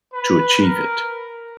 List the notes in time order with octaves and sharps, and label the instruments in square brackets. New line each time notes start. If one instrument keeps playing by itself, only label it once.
[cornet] B4
A#4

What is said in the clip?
to achieve it?